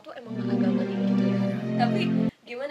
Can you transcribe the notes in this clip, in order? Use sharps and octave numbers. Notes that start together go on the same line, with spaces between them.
B2 G3 A#3 D5
C5
D5
C3 F3 A3 D#5